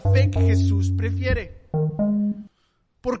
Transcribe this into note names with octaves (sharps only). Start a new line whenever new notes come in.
G2
F#2
D#3
G#3